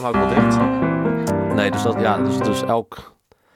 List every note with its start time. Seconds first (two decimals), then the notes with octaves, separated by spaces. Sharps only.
0.14 C2
0.37 A#2
0.60 C4
0.82 E3
1.05 A#3
1.27 G2
1.51 C4
1.72 G#2
1.96 G3
2.18 C3
2.41 C4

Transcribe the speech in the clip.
hou ik wel dicht. Nee, dus, dat, ja, dus, dus elk